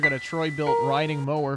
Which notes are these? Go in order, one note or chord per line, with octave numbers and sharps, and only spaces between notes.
B6
A#4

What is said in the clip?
got a Troy-Bilt riding mower,